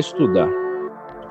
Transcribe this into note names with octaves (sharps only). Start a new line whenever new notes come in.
F#4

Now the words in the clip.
estudar. As